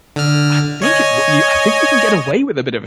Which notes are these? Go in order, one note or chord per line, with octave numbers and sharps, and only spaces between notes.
D3 F6
C#5 D#5 G#5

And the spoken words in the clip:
I think it you I think you can get away with a bit of a,